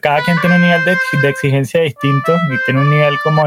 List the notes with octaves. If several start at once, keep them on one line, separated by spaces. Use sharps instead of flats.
B4
D5
C5
D5
E5
C5
D5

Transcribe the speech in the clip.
cada quien tiene un nivel de, de exigencia distinto y tiene un nivel como